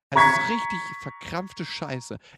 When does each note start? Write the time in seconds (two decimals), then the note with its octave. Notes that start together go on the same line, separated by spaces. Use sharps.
0.15 A#5 C#6 G#6 B6